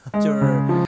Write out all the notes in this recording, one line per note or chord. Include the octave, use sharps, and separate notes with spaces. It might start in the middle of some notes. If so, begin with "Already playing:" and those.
G#3
C#3
F3